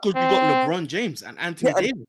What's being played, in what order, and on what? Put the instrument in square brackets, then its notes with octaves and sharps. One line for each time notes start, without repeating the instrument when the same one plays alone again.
[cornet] C4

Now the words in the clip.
because you got LeBron James and Anthony Yeah, Davis.